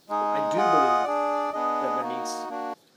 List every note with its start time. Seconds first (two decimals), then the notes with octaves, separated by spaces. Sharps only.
0.09 G#3 D#4 G#4
0.56 F4 G#4 D#5 F#5
1.04 D4 G#4 D5
1.53 B3 D4 G#4 D#5
2.00 A#3 D#4 F#4
2.48 A#3 D4 F#4